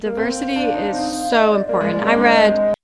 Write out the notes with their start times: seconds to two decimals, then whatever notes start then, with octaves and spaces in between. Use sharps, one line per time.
0.06 A#3
0.17 C4 F5
0.56 D4
0.74 D#4
0.93 C4
1.30 D#5
1.50 D5
1.68 A#3 D5
1.81 G#3
1.93 A#3
2.06 C4 D#5
2.14 D4
2.24 C4
2.44 G#3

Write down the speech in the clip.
Diversity is so important. I read,